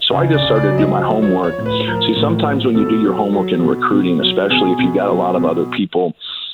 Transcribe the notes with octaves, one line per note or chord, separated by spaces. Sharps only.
C#3 D#5
D5
C#3
D5
F#3
D#5
F3 D#5
C#5
F3
C#5
A2
B4
F3 A#4
A2
F3
B2 A4
F#3
F#3
B2
B2
F#3
B2 G#4
B2
F#3
B2